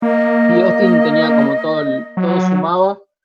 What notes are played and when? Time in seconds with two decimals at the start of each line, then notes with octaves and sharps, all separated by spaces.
0.02 A#3 D#5
2.17 F#3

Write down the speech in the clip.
Y Austin tenía como todo, todo sumaba.